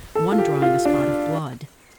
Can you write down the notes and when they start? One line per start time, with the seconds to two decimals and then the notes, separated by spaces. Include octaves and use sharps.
0.15 A4
0.32 F4
0.38 G4
0.62 F4
0.85 D4